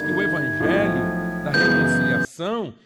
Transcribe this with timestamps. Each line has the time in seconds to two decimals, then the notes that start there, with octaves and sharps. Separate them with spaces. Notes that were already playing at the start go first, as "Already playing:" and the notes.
Already playing: G1 G2 D#3 G3 A#3 G#6
0.60 B1 A2 F3
1.54 F#2 C#3 E3 G#3 B3 G6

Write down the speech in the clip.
que o evangelho da reconciliação